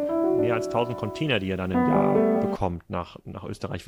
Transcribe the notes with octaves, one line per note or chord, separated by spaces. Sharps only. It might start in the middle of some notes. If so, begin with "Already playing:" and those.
Already playing: D4
E4
F#4
D4
B3
G3
A3
G3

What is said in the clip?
mehr als 1000 Container, die ihr dann im Jahr bekommt nach, nach Österreich.